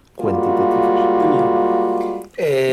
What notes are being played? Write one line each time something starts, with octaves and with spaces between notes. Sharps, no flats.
G3 G#3 A#3 F4 F#4